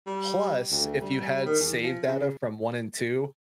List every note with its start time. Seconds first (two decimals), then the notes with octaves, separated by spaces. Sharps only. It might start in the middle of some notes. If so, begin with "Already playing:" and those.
0.07 G3
0.71 D2
1.01 G3
1.46 D#3
1.60 E2
1.83 F3
2.07 C#3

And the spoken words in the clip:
Plus, if you had save data from one and two,